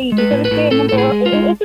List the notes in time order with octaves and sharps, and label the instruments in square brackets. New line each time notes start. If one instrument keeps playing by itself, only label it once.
[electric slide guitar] G#3
B4
A2
B4
A2
A2 A4
A2 A4
G#4
G#3
F4
G#3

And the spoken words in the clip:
Y, y sabes no, eh, esto